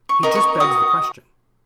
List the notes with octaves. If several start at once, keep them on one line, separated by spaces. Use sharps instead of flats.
C#6
A#4 D#5
C#6
F#4 D#6